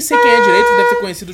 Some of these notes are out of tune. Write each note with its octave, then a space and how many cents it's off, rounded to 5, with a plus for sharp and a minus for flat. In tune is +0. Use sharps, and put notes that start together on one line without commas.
B4 -45